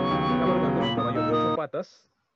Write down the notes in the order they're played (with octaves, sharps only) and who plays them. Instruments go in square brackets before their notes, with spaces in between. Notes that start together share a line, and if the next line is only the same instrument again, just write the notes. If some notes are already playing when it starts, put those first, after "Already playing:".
Already playing: [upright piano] D#2 C#3 F#3 B3 [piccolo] C#6
[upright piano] D#2
B3
F#3
C#3
[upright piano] A#2 [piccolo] B5
[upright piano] A#2 [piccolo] D#6
[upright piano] D#4 [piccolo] E6
[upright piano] A#3 [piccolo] D#6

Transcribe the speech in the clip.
cabalgando su caballo de ocho patas,